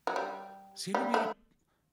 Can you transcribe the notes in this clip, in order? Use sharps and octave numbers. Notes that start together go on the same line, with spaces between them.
F#3
G3
G3
A3